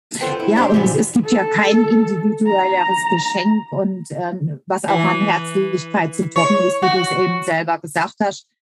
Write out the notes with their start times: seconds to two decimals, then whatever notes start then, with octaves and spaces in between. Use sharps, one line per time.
0.21 F4 A4 B4 C5 F#5 G5
0.40 E4
0.56 D4 G4 C5 C6
0.74 A#2 E3 G3 B3 F#4
1.25 A4
2.47 A#5
4.88 E3
6.36 C#5
6.82 F#4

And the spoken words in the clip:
Ja, und es gibt ja kein individuelleres Geschenk und äh, was auch an Herzlichkeit zu toppen ist, wie du es eben selber gesagt hast.